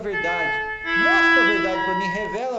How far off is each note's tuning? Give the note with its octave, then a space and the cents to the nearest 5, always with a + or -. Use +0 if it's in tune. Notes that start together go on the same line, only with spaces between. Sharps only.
A4 -30
E4 +15
B5 -40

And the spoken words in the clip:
verdade, mostra a verdade para mim, revela